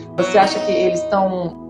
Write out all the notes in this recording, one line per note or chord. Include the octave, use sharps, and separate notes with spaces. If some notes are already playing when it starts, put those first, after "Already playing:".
F#3
D#4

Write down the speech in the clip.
Você acha que eles estão...